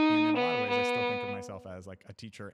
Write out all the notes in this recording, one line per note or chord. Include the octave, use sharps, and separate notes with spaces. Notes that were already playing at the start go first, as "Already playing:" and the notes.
Already playing: D#4
B3
B3